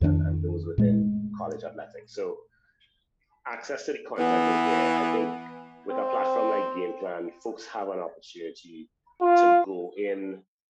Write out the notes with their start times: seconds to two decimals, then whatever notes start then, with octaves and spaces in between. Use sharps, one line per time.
0.01 F2 D#3 C4 D4
0.78 A#2 G#3 A3
4.19 E3 B3
5.91 C4
9.22 F4